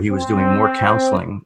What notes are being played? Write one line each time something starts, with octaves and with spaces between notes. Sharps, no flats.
C4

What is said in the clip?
he was doing more counseling